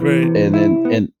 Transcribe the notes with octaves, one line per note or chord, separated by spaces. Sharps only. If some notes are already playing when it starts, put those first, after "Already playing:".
Already playing: E3 B3
C3
E4
B3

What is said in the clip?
right. And then and